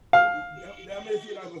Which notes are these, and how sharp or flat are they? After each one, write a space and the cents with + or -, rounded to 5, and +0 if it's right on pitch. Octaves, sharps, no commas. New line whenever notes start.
F5 +10